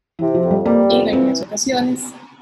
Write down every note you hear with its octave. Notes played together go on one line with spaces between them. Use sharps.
C3 E3
F3
F2
G3
G3 A#3
F2
E3 C4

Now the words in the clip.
en algunas ocasiones